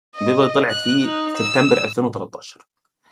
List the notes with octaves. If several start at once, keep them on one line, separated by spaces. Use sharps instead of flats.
D#5
F#6
D#4
E6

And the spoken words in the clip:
اللي طلعت في سبتمبر 2013